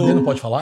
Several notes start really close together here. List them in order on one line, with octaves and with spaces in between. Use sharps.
C4 B3 G#4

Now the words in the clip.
turnê não pode falar?